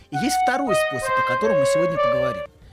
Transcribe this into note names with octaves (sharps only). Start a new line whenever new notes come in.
F#5
D#5
C5
C#5
D5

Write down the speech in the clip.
И есть второй способ, о котором мы сегодня поговорим.